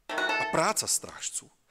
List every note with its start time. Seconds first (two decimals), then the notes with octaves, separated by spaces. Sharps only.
0.09 D#3 A3
0.18 F#4
0.29 A4